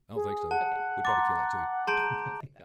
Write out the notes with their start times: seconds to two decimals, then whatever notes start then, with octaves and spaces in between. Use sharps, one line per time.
0.15 G#4
0.51 F#5 A5
1.05 A#5 C6 D6 A6
1.87 G#4 A5 A#5 C6 G6 D7